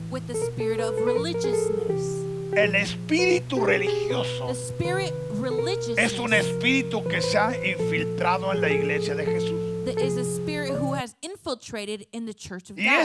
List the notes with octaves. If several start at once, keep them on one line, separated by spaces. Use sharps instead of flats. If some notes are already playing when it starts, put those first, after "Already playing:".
Already playing: A2 E3
A4
B2 A#4
A4
B4
A4
B4
A2 F3 A#4
A#4
G#4
A4
C3 E3 G4
G4
A#2 F3 G#4
B4
B2
G4
G#4
G#4
B2 B4
C3 D#3 B4
A4
B2 A#4
C3 F3 A#4
A2 E3 B4
C5
B4
A#2 F3 A4
A2 F3 G#4 A4
G#4
A2 F3 A4
A4
C3 F3 G#4
C#5
C3 E3 D5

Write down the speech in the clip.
with the spirit of religiousness. El espíritu religioso The spirit es un religiousness espíritu que se ha infiltrado en la iglesia de Jesús. that is a spirit who has infiltrated in the church of Y God.